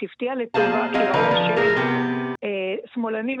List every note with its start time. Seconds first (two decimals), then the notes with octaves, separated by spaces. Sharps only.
0.54 A#3 G#4 C5 F5 A5
0.94 F#3 C4 G#4 D#5 F5
1.13 D3 F3 B4 A#5
1.31 F3
1.56 A2 G#4 A#4
1.76 C3 B3 G5